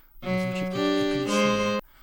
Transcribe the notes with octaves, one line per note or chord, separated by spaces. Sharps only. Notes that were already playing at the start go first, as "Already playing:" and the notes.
F#3
D4 G4
G#3 C5